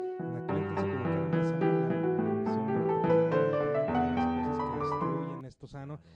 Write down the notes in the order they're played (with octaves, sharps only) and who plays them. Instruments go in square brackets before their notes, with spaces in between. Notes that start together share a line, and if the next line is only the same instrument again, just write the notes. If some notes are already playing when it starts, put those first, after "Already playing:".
Already playing: [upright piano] F#4
E3
G2
G2
E3
E3
E3 G4
E3
F#4
A2
G4
A2 A4
G4
E3
G4
A4
E3
B4
D3 C5
D5
D3
E5
E2
F#5
E2 G5
A5
D3
B5
D3
D6
B5
E3 C6